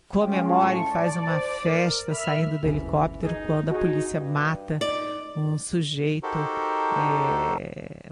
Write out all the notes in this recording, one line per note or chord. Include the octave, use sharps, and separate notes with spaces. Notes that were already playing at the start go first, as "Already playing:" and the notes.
G#3 C#4 F4 G5
A2 A5 C#6
D5
C5
A#4
E5 B5 F6
D1 G1 C#3 E3
D#4 G#4
D#4 F#4 G#4
G2
D#4 D5
D#4 F#4 G4 A4 A#4 C5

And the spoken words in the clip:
comemora e faz uma festa saindo do helicóptero quando a polícia mata um sujeito é,